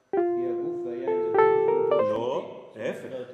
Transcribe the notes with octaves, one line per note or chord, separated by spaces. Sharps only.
G4
F4
A4
G4
A4
A#4
D5
C5